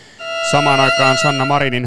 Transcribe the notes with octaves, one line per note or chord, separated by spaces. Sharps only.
E5 F6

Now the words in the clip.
Samaan aikaan Sanna Marinin